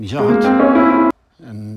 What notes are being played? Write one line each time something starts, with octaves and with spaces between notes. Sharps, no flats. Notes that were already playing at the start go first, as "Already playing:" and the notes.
G#3
A#3
C4
C#4
E4
E4